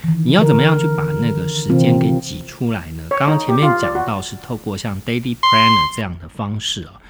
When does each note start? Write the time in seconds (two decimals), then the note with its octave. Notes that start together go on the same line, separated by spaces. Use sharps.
0.04 D#3 E3
0.38 D3 A#4
1.70 C3 E3 C4 F4
3.11 C#5
3.28 D#4
3.49 G4
3.62 F4
3.83 D5
3.95 F#4
5.43 C6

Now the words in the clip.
你要怎么样去把那个时间给挤出来呢？刚刚前面讲到是透过像 Daily Planner 这样的方式啊，